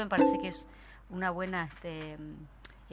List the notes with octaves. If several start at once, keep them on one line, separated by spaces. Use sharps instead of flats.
C#4 D#4 B4 C5 A5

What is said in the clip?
me parece que es una buena este mm,